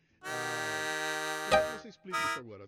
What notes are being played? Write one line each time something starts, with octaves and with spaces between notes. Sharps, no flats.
D#3 G4
D#5 G5
E4 A#4 D#6